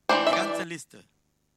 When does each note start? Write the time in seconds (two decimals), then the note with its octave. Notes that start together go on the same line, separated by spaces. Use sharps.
0.09 E3 A#3 D4 C5
0.27 E5
0.33 D5